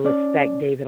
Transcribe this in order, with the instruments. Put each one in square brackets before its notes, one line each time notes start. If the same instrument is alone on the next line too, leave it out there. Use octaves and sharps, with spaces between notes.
[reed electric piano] C#4 D5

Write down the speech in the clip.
respect David